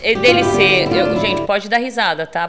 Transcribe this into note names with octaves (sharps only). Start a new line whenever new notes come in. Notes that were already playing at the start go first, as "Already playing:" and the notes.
D2 G4
F4
E4 G4
D3 G3 B3
E4
D2 D4 F4
D4
E4
D3 G3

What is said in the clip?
dele ser. Eu, gente, pode dar risada, tá?